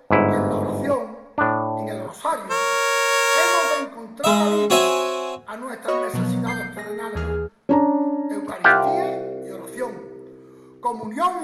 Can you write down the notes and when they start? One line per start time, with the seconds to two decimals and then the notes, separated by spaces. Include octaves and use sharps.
0.11 G1 G#2 E4
1.38 A2 D4
2.50 A#4 C#5
4.24 G#3 E5
4.70 C4 F#4 C#5 E5 G#5
5.88 F#4 C#5 D#5 B5 C#6 D#6
6.14 B2 D#3 F3 F#3 B3
6.45 G#1 G6 C7
6.77 G#4 A#6
7.15 D#2 E3 G#4 F6
7.69 C#4 D4 A#5
8.64 C2 F4 G4 F#5 G5